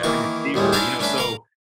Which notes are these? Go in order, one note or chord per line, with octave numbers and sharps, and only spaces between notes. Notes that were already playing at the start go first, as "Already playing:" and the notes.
D#3 E3 A#3 C#6
D#2 A2 G3 G#3
D4 E4 C5 E5 F5 G#5
A3 C#4 D4 B4 D5
A#4 F5